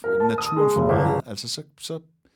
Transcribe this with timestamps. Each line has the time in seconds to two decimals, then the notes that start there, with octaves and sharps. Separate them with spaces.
0.04 A#4
0.20 A5
0.38 D#6
0.56 G#3
0.76 F1
0.89 G1
1.06 C#3